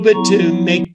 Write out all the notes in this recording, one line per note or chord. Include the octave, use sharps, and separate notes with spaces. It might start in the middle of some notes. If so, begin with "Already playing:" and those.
F#3 B3 E4 A#5 C#6